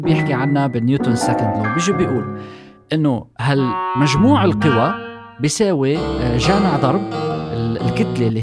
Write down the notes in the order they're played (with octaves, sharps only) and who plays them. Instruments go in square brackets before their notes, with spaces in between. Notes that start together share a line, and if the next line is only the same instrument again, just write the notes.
[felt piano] D#3 F#3
B6
F#3 A#3 B3
C4 D#4 C#5 F5 G5 A5
D6 G6 G#6 C7
G#2 C#3 F#4
[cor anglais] F#3
[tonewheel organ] G#2
[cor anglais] A#3 [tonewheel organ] G5
[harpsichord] C2 D3 A3
F#3 G4 A#4 C5 D#5
A2
D#3 A#3
D#2
A#1 B2